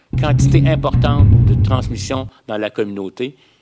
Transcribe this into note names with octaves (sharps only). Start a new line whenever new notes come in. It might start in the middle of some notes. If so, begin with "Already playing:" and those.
B2
B2
C#3
C#3
A#2
A#2
G2
A#2
A#2
G2